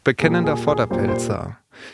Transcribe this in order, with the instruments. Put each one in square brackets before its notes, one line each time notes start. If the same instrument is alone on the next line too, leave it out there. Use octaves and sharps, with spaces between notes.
[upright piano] A#2 G3 A#3 G#4
G#4
G#4
A#2 G3 A#3 C5
C5